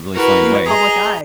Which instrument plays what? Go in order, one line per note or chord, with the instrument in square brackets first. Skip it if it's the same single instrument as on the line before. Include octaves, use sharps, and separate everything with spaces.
[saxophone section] E3 A#4 [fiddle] F#4 B4
[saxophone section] G#4 [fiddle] D#5 A#5